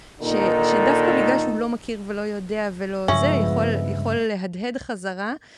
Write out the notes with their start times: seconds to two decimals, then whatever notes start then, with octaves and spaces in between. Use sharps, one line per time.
0.20 A#2 D3 D#3 D#4 A4
3.08 G2 C#3 F3 G#3 B3 C#4 E5